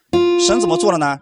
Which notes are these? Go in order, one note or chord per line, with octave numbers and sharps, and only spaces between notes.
F4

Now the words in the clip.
神怎么做的呢？